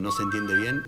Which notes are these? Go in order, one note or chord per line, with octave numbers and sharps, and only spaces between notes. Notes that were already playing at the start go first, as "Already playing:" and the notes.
C#6
E6
C#6
G6